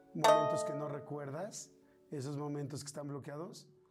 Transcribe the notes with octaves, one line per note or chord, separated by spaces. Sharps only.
A3 D#5